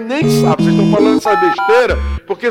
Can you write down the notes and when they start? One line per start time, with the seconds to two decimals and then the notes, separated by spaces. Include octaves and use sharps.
0.22 D3 A#3 G#4
0.59 E3 G#3 E4
0.97 C4 D#4 A4
1.25 G#5 E6 A6
1.58 G5 B5 F6
1.90 C#2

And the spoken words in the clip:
nem sabem, vocês estão falando essa besteira porque